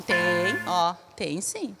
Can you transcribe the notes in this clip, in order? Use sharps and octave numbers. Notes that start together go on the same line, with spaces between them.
A2 F4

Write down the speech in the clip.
Tem, ó, tem sim.